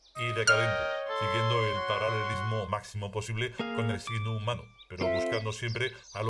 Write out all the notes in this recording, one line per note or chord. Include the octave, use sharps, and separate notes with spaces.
D#5
A#4 C#5 D#5 G5 F6
A4 C6
F#4
A#3 G#4 F5
D6
C4 F4 A4 E5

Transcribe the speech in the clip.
y decadente, siguiendo el paralelismo máximo posible con el signo humano, pero buscando siempre al